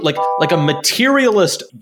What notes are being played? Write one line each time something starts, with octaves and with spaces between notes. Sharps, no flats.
B4 D#5 G5 B5 D6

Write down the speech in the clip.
Like, like a materialist